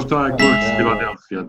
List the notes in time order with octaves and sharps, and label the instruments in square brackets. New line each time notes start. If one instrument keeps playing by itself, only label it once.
[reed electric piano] G#3 [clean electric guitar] G#4 E5 [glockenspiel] B6 F7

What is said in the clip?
što je Burks da. Philadelphia,